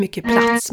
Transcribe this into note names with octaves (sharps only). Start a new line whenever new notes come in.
A#3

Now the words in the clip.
mycket plats